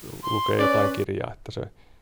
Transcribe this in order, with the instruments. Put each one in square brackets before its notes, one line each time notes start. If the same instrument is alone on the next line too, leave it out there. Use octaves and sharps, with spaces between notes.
[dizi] C6
[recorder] C#4 [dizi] B4 [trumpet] D5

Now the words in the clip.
lukee jotain kirjaa, että se